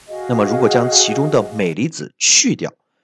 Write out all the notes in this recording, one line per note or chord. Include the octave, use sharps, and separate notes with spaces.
F#4 G#4 D#5 F5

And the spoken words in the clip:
那么如果将其中的镁离子去掉，